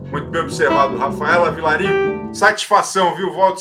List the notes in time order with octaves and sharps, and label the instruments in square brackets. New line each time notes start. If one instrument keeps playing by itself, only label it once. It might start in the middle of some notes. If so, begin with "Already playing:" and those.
Already playing: [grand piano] F#1
E2 B2
F#1
E2 B2
[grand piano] C2 [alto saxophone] E4
[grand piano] B2 A3 D4 F#4
C2
B2 A3 D4 F#4
E2
D3 A3 D4
[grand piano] E2 [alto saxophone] G4
[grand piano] D3 A3 D4
A2